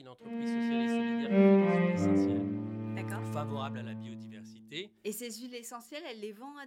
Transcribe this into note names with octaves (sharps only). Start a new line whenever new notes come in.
A#3
G3
F3
G2
A2